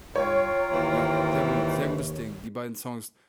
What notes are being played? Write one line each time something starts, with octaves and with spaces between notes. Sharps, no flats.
F4 C#5 G5 A#5
D#2 G#2 E3